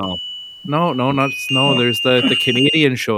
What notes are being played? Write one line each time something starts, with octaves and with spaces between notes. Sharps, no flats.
F#7
D#7
F7
F#7
F7
D#7
F7